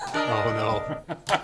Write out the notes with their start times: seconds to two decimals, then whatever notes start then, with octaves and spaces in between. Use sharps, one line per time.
0.14 D4 A#4 D#5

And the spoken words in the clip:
Oh no.